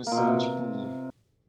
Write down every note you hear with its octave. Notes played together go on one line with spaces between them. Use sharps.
A#3
A#2
B2
A#2
C3